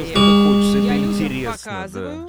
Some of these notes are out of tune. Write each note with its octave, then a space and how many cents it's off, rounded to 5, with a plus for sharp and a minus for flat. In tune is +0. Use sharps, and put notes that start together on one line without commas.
G#3 -45 C#6 +40